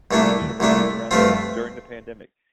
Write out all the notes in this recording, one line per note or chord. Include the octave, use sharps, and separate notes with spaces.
C2 A#2 A3 D4
C2 A#2 A3 D4
G2 F3 A3 C4 F4